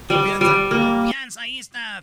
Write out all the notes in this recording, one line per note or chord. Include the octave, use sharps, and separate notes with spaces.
G3
G3
A#3